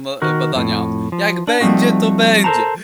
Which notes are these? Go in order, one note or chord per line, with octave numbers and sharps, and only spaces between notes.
D#3 F#4 A#4
F2 A2
F3
D4
F3 G3 A3 C4 D#4 F#4
A4 A#4 C5 A5 A#5